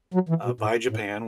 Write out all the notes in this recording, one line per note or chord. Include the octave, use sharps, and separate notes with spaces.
F#3
E3
B2
A2
A2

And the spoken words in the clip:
uh, by Japan.